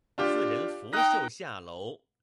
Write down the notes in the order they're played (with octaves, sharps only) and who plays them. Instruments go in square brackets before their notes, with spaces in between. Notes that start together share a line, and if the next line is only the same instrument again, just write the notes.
[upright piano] D4 F4 G4
[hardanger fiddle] D#4 G5 [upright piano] D#6 F#6 A#6